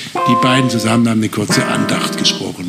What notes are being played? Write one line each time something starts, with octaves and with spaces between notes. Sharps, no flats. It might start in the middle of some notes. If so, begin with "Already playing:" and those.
F4 C5
F3 G3 G#3 A#3 D#4 E4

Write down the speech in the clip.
die beiden zusammen haben eine kurze Andacht gesprochen.